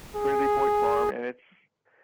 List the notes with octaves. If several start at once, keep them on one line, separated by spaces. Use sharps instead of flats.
G#4